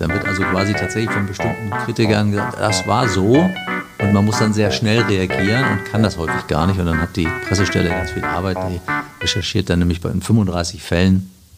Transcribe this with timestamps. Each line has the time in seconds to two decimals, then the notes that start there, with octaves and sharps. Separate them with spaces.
0.09 D2 D4
0.25 D4
0.41 C3 G3 B3 D4
0.58 E4
0.74 D2 F#4
1.07 C3 G3 B3 D4
1.40 E2 A4
1.72 B2 A3
2.05 E2
2.37 B2 A3
2.69 F#2 C5
3.02 F#3 B3 D4
3.34 F#2 D5
3.56 F#5
3.67 F#3 B3 D4
4.00 C2 A4
4.33 B2 G3 D4
4.65 C2
4.98 B2 G3 D4
5.30 C2 A4
5.39 G4
5.47 F#4
5.55 G4
5.62 B2 F#3 C4
5.95 C2
6.28 B2 F#3 C4
6.60 C3
6.92 F#3 C4
7.25 C3 F#4
7.46 E4
7.58 F#3 C4
7.69 E4
7.90 F#2 F#4
8.23 D3 A3 D4
8.56 F#2
8.88 D3 A3 D4
9.21 B4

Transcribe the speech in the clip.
Dann wird also quasi tatsächlich von bestimmten Kritikern gesagt, das war so und man muss dann sehr schnell reagieren und kann das häufig gar nicht. Und dann hat die Pressestelle ganz viel Arbeit, die recherchiert dann nämlich bei 35 Fällen